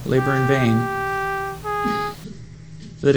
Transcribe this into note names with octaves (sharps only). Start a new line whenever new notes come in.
G4
G4
G#4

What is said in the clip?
labor in vain, that